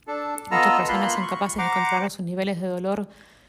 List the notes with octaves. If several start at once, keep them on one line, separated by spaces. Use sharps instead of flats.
D4 A4
B3 F4 A4 D#5 A#5 E6
A#3 F4 B5 C6 F#6
C#6
C5 F#5 A#5 D6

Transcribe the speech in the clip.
Muchas personas son capaces de controlar sus niveles de dolor